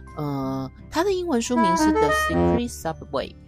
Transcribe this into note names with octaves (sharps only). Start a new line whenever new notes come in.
E4
D#4
A4
D#5
F2